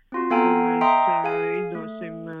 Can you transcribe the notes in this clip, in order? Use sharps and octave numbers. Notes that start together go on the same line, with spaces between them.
C4 F4 F#4
B3 A4 F5 G5 G#5 A#5
D#5 E5 G5 A#5 C6 D#6
G#4 F5 G#5
A3